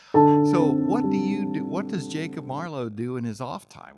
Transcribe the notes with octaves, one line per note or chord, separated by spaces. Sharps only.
D3 A4 A5
C4
G3